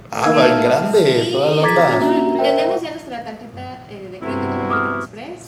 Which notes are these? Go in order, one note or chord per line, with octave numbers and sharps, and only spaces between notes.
A#3 D#4 A#4 F5 E6 G#6
E5 A5 F6
A#5 D6 G#6 A6 B6
A#3 C#4 D4 F#4 E5 A#5
A#4 C5 E5 G5
G2 C3 B3 E4 F#4
D6 D#6 F6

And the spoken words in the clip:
Ah, va en grande, Sí, toda la onda. sí. Tenemos ya nuestra tarjeta eh, de crédito con American Express.